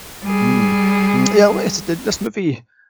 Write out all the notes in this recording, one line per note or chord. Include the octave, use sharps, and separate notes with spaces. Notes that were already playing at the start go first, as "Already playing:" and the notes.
G3 G#4